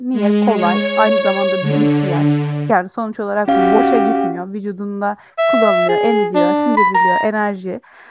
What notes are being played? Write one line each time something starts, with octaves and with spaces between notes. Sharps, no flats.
G#3
C#5
D3
C#4 F#4 G4 F5
E5
G#4
D4
B5
A#5